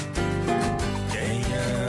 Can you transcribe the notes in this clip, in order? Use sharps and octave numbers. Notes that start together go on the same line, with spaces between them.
F3
A#2 F4 G#4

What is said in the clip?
Quem